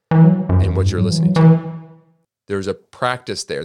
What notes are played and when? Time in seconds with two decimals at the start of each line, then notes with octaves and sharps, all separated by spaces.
0.11 E3
0.24 F#3
0.49 F#2
0.61 E2
0.73 F#2
0.85 G#2
0.98 F#3
1.10 E3
1.23 F#3
1.36 E3